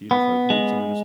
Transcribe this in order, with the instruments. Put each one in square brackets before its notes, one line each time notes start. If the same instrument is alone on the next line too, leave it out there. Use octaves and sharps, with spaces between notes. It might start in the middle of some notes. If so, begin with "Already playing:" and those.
[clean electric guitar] B3
G#3